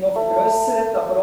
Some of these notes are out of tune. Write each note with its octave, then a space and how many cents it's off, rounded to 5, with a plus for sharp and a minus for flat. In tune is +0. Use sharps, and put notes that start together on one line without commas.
A3 +25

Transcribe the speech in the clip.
noch vergrößert, aber